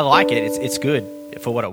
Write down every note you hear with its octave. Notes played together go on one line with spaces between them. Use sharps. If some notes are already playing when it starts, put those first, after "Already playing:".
D4 B4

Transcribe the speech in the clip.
like it. It's it's good for what it